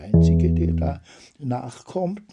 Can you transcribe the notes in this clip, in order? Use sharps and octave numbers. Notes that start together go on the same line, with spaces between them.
E2